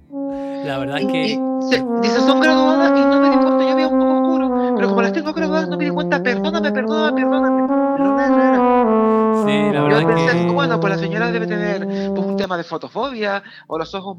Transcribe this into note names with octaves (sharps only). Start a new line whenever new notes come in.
C#4
C4
C4
A#3
C4
C4
C#4
C4
C4
B3
G3
F#3
F3
G3
G#3
A3
C4
C#4
C#4
C4
B3
A3
G#3
D3
E3
F3
E3
F3
G3